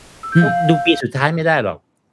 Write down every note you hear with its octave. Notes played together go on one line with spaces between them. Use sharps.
E6
G6
F5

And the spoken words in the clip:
อืมดูปีสุดท้ายไม่ได้หรอก